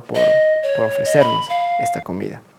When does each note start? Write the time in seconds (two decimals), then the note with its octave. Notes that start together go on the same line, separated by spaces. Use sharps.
0.15 D#5
0.63 C#5
1.05 D#5
1.20 B5
1.49 F5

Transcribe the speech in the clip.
por, ofrecernos esta comida.